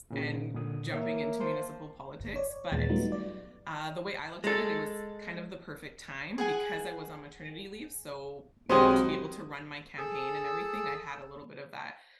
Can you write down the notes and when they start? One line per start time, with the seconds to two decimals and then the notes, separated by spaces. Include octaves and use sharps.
0.10 A#2 C#3
0.54 A#2 D3 D#6
0.91 A#3 C#5 E5
1.40 C5 A5 C6
2.20 G1
2.36 C#5 D5
2.72 D#2 A#2 G#3 B3 A6
2.89 F#3 G3 A3 B3 D#4 F4
3.12 D5
4.44 G#3 A4
6.38 G#4 F#5 G#5
8.69 B1 F#3 G#3 C4 G4 C5 D#5 G#5
9.98 G#4 A4 E6